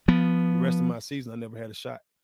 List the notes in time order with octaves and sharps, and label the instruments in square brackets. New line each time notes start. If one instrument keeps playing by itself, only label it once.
[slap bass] F3 B3